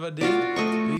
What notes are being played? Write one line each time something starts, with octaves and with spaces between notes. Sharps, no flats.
F4 F#4 D5
A3 D#5 C#6